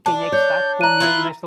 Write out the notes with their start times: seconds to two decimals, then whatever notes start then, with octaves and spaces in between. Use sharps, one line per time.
0.06 D4 A5
0.32 C#5 G6
0.81 A#5 F#6 D#7
1.00 E3 E4 F4